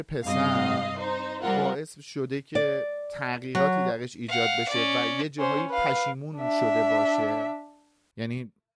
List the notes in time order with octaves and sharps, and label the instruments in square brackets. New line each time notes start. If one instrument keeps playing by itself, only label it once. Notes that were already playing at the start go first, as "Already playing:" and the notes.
[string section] G2 C3 D#5 F5 C7
D#4 C5
G3 C4 F4 A#4 F5 F#5
[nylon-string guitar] D5
F#3
[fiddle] F5 F#5
C#4 D5
[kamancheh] C#4 C5
B4 F5
D4 E5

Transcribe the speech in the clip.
پسر باعث شده که تغییراتی درش ایجاد بشه و یه جاهایی پشیمون شده باشه؟ یعنی